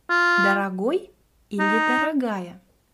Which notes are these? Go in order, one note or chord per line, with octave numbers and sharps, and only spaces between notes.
F4
D#4